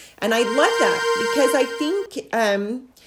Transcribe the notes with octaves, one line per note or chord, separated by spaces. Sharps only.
A#4 C6 G6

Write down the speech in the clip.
And I love that because I think um,